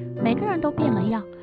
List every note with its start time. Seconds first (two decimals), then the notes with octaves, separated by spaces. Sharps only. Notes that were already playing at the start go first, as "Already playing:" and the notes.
Already playing: B2
0.18 F#2 D3 G3 B3
0.77 A2 C3 F3 A3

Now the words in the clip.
每个人都变了样，